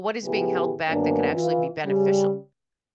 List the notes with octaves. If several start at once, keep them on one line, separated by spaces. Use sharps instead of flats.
A2 C#3 B3 E4 G4 G#4
F#2 D3 A#3 B3 C#4 D4
E3 F4
C#3 G3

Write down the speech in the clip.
what is being held back that could actually be beneficial?